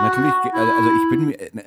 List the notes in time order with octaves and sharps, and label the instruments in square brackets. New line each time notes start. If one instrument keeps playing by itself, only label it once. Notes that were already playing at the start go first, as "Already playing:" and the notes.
Already playing: [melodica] F#4
[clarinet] E4